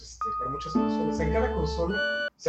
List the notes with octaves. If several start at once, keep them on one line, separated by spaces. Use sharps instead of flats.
D#6
A3 D4 A4
C#2 A4
D5 F#6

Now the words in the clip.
este, para muchas consolas. En cada consola se